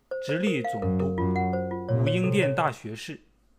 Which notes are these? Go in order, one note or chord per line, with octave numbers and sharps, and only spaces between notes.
C5
C5
A#4
F5
F#2 A#4
A#4
F#2 F4
F#5
C5
F4
A#2 C#5
C#5
C3 A4
C#5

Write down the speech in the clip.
直隶总督、武英殿大学士，